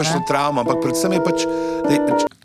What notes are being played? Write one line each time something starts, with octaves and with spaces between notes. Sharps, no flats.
A5
E3
A#4
D4
A#4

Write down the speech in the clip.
Kakšno travmo, ampak predvsem je pač, da je pač